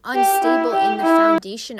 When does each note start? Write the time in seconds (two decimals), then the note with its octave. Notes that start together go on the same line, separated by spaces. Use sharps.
0.15 G4
0.44 E4
0.72 G4
1.01 E4